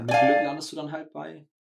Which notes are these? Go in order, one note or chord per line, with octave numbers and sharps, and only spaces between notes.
D5 F5 G#5